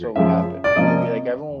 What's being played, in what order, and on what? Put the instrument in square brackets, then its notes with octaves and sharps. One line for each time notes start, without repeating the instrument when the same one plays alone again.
[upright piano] F#2 C#3 F3 E5
D5
C3 F3 A#3 C#4 D#5